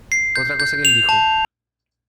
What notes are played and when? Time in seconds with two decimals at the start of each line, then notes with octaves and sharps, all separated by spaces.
0.12 C7
0.36 G6
0.60 G6
0.85 F7
1.09 A5